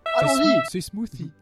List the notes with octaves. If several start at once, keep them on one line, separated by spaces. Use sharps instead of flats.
E5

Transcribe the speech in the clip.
Allons-y. C'est smoothie.